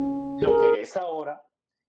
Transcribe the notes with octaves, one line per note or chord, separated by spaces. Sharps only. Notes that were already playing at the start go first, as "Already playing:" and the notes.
Already playing: C#4
G#4
A#4